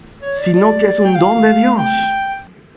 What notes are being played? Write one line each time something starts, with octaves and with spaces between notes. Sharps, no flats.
C#5
D5
D5
G5
F5
G5